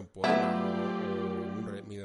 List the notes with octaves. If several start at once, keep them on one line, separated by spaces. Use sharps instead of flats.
F#3 A3 B3 E4 F4 G4 D5